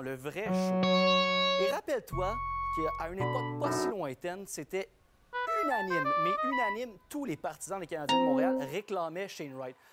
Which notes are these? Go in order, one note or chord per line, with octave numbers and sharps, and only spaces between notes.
F#3
C#5
F1 C#6
B2 D3 B5
F#2 D#4 E4 A5
B4
E5
A5
C5
D5
D#5
B5
C4 A#5